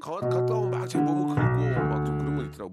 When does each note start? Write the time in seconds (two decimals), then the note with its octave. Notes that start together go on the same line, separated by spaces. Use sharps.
0.22 B2
0.95 D3
1.37 B1
1.77 D2